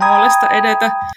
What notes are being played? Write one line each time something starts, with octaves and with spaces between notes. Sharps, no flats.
G5 A#5 B5 D#6 G#6